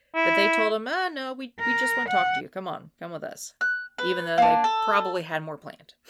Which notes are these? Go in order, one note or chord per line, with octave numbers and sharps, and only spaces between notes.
E4
A#4
F#5
F#6
B4
A#3 D4
A4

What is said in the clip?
but they told him, ah, no, we, we just want to talk to you. Come on, come with us. Even though they probably had more planned.